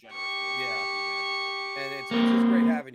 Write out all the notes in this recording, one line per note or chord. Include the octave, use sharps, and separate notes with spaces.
G4 C#6
A#3 C4